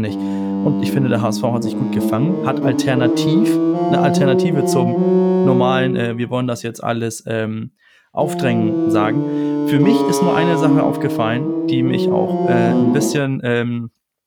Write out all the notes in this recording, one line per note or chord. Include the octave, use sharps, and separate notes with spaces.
G2
G#2
A#2
A2
G#2
A2
D#3
D3
C#3
D3
D#3
E3
D#3
E3
F3
F#3
E3
F3
F3
F#3
F3
E3
D3
D3
C#3
D#3
E3
F#3
F3
B2
G#2
A2